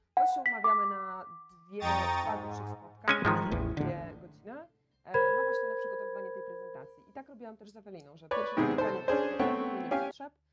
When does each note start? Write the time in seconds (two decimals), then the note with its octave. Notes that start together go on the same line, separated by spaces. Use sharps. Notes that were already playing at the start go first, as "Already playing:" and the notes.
0.17 F#5
0.46 B6
0.64 D6
1.80 F2 G5 A#5 C#6 D#6 A6
2.22 G#2
3.08 G#3 C#4 G#5
3.25 G#2 D#3 F3 G#3
3.51 A1 E2 E3
3.77 A2 D3
5.14 A#4 C5 B5 G#6
8.31 B4 C#5 D5
8.57 G#2 C3 D#3 B3 G#4
8.78 A4 C5
9.08 C#4 D4 G#4 C5
9.39 A3 B3 C4 C#5 F#5 G5
9.91 C#4 G4 F5 G#5